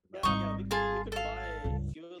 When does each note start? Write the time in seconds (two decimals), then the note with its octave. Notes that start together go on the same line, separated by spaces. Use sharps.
0.23 G#1 G3 D#4 C#6
0.71 F4 G#4 A5
1.12 A4 F5
1.64 C#2 G2